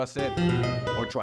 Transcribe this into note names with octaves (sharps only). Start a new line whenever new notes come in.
G4
F3
B2
D#5
B4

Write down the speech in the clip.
hace ocho